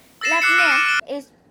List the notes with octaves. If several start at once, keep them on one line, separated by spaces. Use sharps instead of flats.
E6 A6 A#6 C7 E7
D6 E6 F#6 C7 C#7 E7
E6 F6 C7 D7 D#7
D6 C#7 D7
F6 G7